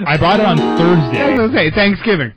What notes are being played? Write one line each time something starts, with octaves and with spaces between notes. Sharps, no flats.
A5
A#3 G4
D#4 F4 F#4 G#4
E4 A5
G#3 C4